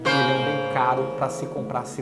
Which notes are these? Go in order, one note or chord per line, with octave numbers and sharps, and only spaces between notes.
C#3 A#3 C5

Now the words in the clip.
e ele é um bem caro para se comprar se